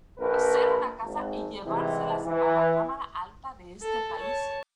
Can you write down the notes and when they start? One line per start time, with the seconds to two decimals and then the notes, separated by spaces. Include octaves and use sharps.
0.18 A#1 A#4 B4
1.03 G#1
1.64 C2 G#2 C3 E3
2.26 E3
3.82 A4
4.16 C#5 A5